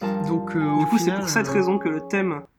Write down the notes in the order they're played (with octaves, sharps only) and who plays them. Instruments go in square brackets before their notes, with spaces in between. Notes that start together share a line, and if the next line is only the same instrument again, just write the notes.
[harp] G2 F3 G3 A#4 A5
G#5
C#4 G#4 C#5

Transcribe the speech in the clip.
Donc, euh, Du coup, c'est pour cette euh, raison que le thème